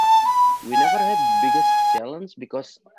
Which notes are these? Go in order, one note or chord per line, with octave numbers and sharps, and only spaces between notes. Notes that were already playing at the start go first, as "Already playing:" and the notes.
Already playing: A5
B5
G#5
F#5
G#5